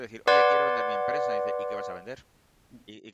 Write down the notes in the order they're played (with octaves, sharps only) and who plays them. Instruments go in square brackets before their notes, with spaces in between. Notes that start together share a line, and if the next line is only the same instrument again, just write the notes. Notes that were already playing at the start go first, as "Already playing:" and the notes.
[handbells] B4 D5 F#5 C6 D6 G#6